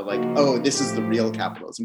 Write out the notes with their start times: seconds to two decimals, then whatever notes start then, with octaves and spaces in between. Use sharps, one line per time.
0.09 C#3 F3 A#3 D#4 F#4
0.76 A2 F3 A3 G4